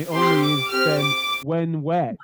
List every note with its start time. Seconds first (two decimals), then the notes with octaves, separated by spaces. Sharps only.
0.13 C4 G4 C6
0.43 D6
0.71 C4 G4 F6
1.00 D6